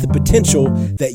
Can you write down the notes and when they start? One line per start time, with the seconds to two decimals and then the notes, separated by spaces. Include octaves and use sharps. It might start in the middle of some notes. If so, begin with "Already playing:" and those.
Already playing: C3
0.09 F2 D3 G3
0.29 D3 F3
0.48 G2 D3 G3
0.67 G2 F3 A3